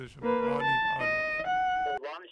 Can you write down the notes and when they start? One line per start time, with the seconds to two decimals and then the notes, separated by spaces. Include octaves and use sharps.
0.23 A#3 B4
0.61 A5
1.00 D#5
1.47 F#5